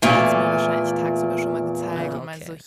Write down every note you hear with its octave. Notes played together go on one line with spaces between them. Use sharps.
E2 A#2 A3